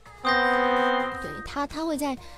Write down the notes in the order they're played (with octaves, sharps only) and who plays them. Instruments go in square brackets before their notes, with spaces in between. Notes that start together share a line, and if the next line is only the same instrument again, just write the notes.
[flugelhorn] B3 [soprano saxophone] C4 [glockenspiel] D#6 G6 A#6